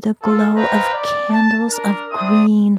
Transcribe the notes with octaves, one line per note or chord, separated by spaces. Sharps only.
F4 A4
B4 C5 D#5 F5 G5 A#5
D5
A5
D4 A#4
C4 D4 E4 D#6